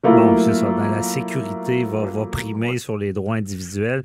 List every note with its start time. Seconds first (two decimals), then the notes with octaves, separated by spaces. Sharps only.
0.03 F#3 A3 A#3 E4 F4